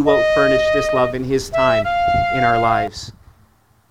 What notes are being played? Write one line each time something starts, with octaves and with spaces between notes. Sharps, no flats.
D#5
E5
F5